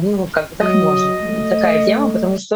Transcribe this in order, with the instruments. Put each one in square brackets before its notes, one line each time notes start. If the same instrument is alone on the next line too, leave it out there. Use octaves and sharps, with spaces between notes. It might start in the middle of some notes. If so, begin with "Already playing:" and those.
[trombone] F#3 [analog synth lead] D#5
[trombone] A3